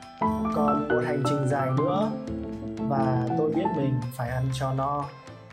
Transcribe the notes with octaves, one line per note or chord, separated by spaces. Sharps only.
A3 B5
A3
D6
A3
E6
D4
B2 F#6
B2
D4 E6
B2
C4 E6
D6
D3 C6
A3 D6
C4
A2
A3
A2
A3
A2 G5
A2
E3 F#5
A2
G5
A3 A5
D3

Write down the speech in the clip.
Còn một hành trình dài nữa và tôi biết mình phải ăn cho no.